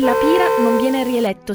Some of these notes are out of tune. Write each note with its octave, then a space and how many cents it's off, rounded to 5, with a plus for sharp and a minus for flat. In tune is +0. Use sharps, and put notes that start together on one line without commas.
A4 +35 C5 -15